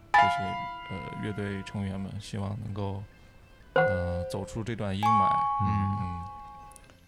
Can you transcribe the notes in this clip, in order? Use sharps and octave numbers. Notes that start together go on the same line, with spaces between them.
F5 G#5 B5 A6
C5 F#5
G#5 C#6